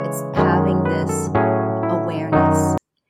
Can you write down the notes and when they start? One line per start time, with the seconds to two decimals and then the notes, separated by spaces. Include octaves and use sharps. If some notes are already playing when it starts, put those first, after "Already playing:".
Already playing: C#3 E3 G#3 C#5
0.36 F#2 D#3 G#3 C#4
0.85 B4
1.09 A4
1.35 A2 F#3 C#4 G#4
1.83 E4
2.32 F#2 D#3 F#3 D#4